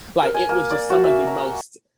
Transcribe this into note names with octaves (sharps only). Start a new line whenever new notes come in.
A#4
G#5
A#3
D5
F#4
E5
A#5